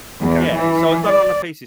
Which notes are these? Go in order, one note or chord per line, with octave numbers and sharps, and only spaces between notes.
E2
E3
D5